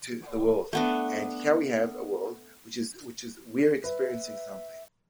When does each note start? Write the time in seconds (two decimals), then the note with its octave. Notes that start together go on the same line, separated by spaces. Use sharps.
0.73 A3 B3 D4
3.84 B4 E5